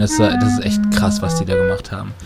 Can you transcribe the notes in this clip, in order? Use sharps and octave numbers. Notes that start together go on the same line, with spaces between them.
D#4
B3
G#3
E3
B4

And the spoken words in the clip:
Das, das ist echt krass, was die da gemacht haben.